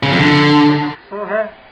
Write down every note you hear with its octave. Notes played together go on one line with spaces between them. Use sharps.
C#3
F2
D3